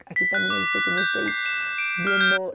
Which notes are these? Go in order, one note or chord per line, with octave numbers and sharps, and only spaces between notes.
B6
F#6
D6
G6
C7
E7
D7
F6
G6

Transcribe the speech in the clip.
aquí también nos dice que no estéis viendo